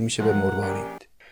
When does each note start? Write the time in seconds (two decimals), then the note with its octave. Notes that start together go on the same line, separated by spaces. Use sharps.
0.20 D#3 F3 G#3 A#4 F#5
0.62 A#1 C#4 G4